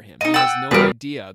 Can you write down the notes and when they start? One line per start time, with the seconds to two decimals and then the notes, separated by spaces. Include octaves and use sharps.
0.21 D#4 D#5 D#7
0.34 F#5 G5 E6 A6
0.71 E2 B2 G3 A#4 B4